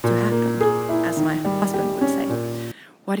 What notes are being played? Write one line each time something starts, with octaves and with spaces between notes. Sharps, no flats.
A#2
A#3
G#4
E4
D#3
G3
G4
C#4
A#2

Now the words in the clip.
to happen, as my husband would say. What